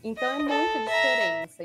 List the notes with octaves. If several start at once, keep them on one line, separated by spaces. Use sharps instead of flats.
D#5
A4
E5 A#5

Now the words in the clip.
Então é muita diferença.